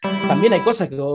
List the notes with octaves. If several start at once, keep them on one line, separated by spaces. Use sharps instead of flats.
G3 E4
G3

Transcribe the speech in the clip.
también hay cosas que